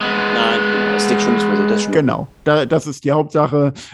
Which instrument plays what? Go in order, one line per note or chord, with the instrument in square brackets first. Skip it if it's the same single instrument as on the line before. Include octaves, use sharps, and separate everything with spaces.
[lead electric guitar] G#3 B3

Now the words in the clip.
Nein, genau. Es ist nichts Schlimmes passiert. Das ist schon mal Genau, da, das ist die Hauptsache.